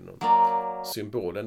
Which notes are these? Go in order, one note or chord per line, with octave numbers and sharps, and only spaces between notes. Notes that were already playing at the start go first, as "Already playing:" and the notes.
F#3 A#3 D5